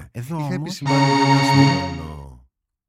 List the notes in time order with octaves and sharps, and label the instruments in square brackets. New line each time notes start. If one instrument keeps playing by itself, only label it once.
[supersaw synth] C#3 A#5 C#7